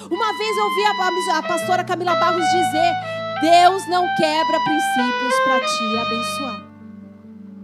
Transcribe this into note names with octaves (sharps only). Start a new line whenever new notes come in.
B5
C6
B5
E5
E5
F#5
F#5
E5
G5
A5
G5
B5
G5
B4
C5
D#5